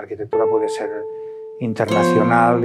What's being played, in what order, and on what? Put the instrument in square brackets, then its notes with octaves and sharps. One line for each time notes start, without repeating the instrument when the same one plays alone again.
[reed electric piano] A4
[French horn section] F3 B3 [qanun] C5 C#5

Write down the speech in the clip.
arquitectura puede ser internacional